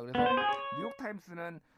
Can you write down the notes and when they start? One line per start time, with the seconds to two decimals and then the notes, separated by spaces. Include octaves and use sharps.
0.15 B3
0.26 C5
0.37 G#4
0.49 C#5